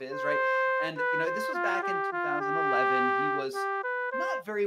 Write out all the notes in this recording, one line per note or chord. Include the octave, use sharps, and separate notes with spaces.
C5
B4
C5
F4
G4
F4
G4
G4
B4
C5